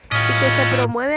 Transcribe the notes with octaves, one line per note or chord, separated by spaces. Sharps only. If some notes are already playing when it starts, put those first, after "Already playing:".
A2 C#4 F4 D#5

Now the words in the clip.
y que se promueve